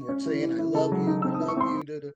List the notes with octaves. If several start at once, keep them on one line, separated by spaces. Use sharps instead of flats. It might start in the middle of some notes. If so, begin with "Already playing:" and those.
Already playing: C#6
C#4
E3
E3
E4
C#3 A4 A5
F#3
D#4
C4 E6
D#6
E4
C#6
C4 C6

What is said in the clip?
We're saying, I love you. We love you.